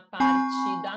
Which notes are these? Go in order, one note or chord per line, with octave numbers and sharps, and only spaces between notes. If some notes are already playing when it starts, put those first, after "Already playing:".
C4 G#5 B5 C#6